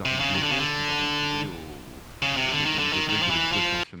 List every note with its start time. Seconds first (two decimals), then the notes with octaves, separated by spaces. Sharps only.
0.05 C3
0.20 C#3
0.34 D#3
0.43 D3
0.51 C#3
0.59 D3
2.22 C#3
2.37 C3
2.51 D3
2.66 D#3
2.79 D3
2.93 D#3
3.09 D#3
3.22 F3
3.30 E3
3.52 F3